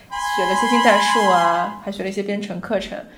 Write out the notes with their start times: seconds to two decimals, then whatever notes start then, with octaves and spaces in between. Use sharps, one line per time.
0.12 G#5 B5 C6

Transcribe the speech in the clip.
学了线性代数啊，还学了一些编程课程。